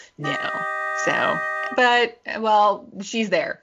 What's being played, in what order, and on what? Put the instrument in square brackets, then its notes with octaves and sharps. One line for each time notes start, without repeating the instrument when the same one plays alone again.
[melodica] G4 D#5